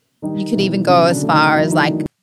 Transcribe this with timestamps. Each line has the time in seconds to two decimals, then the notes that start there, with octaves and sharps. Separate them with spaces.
0.22 D#3 G3 D#4
0.55 B2 E3 E4
0.88 C#3 F#3 C#4
1.11 D3 D4
1.23 A3
1.33 D#3 D#4
1.55 E3 F#3 E4
1.71 D#3 D#4
1.88 D3 A3 D4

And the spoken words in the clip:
you could even go as far as like